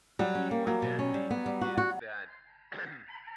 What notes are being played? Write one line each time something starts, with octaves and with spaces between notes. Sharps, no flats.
F#3 G3
C#4
A#3
F#3 A#3
B2
C#4
G3
B3
G3
F#4
F#4